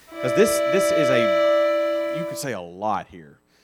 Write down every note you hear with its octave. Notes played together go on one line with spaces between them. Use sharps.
E4 D5